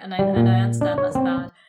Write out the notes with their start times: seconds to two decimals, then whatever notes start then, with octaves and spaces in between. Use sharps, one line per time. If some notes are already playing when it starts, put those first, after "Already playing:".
0.19 G3
0.36 A#2
0.81 D4
0.98 C#5
1.15 C4